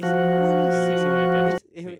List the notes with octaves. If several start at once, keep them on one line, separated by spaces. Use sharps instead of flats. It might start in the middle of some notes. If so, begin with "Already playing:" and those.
F3 F#4